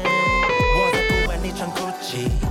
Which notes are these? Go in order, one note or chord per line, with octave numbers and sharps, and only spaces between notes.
C5
B4
A4